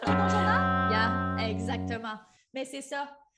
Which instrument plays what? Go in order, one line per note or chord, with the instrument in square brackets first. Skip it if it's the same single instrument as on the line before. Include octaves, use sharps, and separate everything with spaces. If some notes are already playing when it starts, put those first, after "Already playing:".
[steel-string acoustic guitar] F#2 [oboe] C4